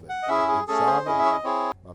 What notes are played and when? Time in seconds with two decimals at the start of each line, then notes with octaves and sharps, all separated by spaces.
0.09 F#5
0.23 D#5
0.28 C#4 E4 G#4 E5
0.48 G#4
0.68 A3 C#4 G#4 A4
0.87 C5
1.06 C#4 E4 G#4 D#5
1.19 E5
1.26 C#5
1.32 D#5
1.44 C4 E4 G#4 C#5